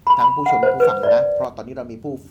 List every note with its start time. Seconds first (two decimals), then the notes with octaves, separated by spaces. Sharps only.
0.07 B5
0.21 B5
0.46 F#5
0.63 C5
0.80 B4
1.03 D5